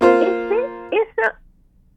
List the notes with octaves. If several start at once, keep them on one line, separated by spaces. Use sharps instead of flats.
A#3 F4 C5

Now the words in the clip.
ese, ese,